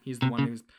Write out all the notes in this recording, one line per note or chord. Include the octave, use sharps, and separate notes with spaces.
C3
C#3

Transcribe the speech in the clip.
He's the one who's